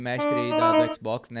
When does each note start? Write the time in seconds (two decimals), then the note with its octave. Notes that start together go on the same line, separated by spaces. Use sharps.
0.18 D4
0.51 D#4
0.61 E4
0.73 D#4